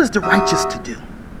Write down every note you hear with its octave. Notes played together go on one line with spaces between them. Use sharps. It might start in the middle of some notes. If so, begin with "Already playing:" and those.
D#4 F#4 G4 E5 D#6 E6